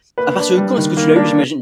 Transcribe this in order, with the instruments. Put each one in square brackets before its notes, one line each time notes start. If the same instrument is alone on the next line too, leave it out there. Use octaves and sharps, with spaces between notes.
[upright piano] A#3 B4
D4
G3
D#3
A#3
D4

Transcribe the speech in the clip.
À partir de quand est-ce que tu l'as eu J'imagine?